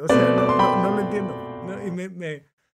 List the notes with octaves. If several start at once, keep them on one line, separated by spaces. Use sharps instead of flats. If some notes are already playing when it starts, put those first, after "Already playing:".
B2 A3 C4 B4 D5
D6
C6
G5 B5